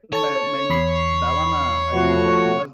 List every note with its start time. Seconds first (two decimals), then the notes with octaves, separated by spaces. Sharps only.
0.13 A4 C#5 A5
0.70 E2 B5 C7
1.95 F3 A3 F#4